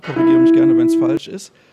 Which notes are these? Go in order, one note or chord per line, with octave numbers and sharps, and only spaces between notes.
E4